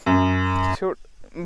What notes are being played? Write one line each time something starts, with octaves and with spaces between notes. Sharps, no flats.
F#2